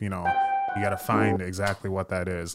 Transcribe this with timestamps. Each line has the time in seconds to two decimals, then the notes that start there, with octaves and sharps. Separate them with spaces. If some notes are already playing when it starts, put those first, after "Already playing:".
0.25 G5
0.68 F#5
1.11 A3 C#4 E4 G4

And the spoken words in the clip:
You know, you got to find exactly what that is.